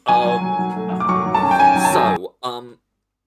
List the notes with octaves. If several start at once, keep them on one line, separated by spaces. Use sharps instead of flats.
F#3 G#5
F#3
F#3
F#3
A3
F#3
D6
F#3 C#6
F#3
A5
C#4
G5
C#4 G#5
F#3
A5
F#3